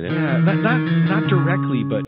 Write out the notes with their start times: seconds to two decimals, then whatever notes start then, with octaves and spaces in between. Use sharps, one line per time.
0.10 D#3
0.28 E3
0.48 D#3
0.68 D#3
0.87 E3
1.06 D#3
1.25 C#3